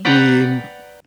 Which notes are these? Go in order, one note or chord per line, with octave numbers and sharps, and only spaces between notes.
B4 D5 F#5 G5 A#5